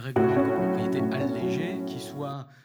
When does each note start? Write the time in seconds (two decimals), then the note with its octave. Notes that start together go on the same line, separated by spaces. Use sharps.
0.16 A2 F#4
0.36 C#4
0.58 F#3
0.79 A2
0.99 A2
1.20 C#4
1.41 F#3